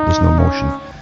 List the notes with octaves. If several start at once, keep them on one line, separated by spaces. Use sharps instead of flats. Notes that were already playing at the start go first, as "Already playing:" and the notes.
Already playing: D#4
C#4